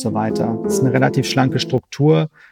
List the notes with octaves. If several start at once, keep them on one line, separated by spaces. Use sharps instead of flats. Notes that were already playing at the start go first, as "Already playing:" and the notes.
Already playing: C4
E3
G#3 F4
A3
G#3
G3 A3
A3
F4
A3
E3